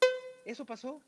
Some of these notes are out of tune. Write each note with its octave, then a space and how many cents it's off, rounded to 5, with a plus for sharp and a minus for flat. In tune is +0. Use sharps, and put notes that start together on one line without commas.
C5 -45